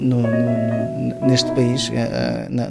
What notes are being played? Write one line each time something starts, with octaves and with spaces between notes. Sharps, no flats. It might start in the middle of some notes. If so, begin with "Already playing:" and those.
Already playing: B2
C#5
B2 D#5
E5
D#5
D#5
B2 E5
E4
B2 F#4
D#4
E4
A#2
A#2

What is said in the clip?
no, no, neste país, uh, na,